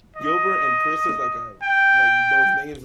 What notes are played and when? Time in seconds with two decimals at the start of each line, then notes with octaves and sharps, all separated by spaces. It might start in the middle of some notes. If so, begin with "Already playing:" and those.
0.16 D#5
1.63 G5